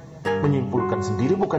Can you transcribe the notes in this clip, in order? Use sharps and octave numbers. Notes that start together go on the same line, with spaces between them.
G2 A#4 G#5
F#4 C6